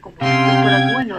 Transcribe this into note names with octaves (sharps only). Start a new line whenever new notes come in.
C3 C#4 G4 G#4 F5 G5 C6
G5 G#6